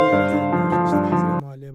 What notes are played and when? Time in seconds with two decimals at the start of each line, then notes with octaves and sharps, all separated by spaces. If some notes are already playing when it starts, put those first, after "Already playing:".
Already playing: C5 F5
0.12 G2
0.32 G2
0.52 F3
0.72 F3
0.92 G2
1.12 F3